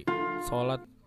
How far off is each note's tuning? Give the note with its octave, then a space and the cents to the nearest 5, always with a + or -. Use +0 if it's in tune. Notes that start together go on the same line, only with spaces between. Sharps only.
F4 +15